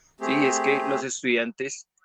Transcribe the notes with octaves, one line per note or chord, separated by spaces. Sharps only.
A3 C4 G4 G#4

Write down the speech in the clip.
Sí, es que los estudiantes